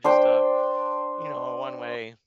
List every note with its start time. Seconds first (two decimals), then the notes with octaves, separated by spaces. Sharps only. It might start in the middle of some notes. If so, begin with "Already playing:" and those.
0.04 D4 C5 G5